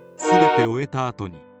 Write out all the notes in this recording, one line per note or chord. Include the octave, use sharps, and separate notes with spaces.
D#4 F#4 A#4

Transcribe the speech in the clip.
全て終えた後に